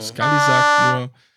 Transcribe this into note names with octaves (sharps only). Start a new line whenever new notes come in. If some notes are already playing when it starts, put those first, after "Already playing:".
D4